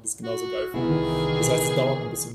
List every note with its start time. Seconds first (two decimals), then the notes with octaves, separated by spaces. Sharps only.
0.24 F#4
0.74 C2 D#3 E3 B3 E4 G#4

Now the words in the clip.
die es genauso geil finden. Das heißt, es dauert ein bisschen,